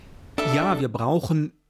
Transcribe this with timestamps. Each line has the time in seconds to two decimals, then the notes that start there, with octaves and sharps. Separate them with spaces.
0.38 D4 A4 E5
0.61 G3 D4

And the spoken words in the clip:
Ja, wir brauchen